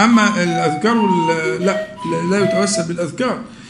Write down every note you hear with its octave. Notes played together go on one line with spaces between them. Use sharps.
C6
F#5
A#5
F#4
D#5
B5
E5